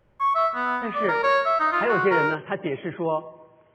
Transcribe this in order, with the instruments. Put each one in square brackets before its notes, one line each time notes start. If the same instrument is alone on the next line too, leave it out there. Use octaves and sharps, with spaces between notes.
[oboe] C#6
E5
B3
D5
A#4
C#5
E5
D#4
F4
F#4
A#4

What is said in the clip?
但是还有些人呢，他解释说，